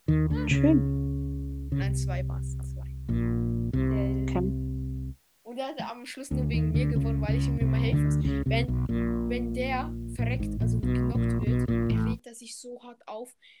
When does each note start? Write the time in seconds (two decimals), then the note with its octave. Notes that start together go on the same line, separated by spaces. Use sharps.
0.08 D#2 D#3
0.30 D2 D3
0.51 C#2 C#3
1.72 C#3
1.81 C2 C3
3.09 A#1 A#2
3.73 C2 C3
6.31 D2 D3
6.53 D#2 D#3
6.74 D2 D3
6.95 C#2 C#3
7.28 C#2 C#3
7.60 C2 C3
7.92 D2 D3
8.25 C#2 C#3
8.46 C2 C3
8.68 B1 B2
8.89 A#1 A#2
10.19 A#1 A#2
10.40 G#1 G#2
10.61 A#1 A#2
10.83 B1 B2
11.15 A#1 A#2
11.42 A#2
11.47 B1 B2
11.68 A#1 A#2
11.90 A1 A2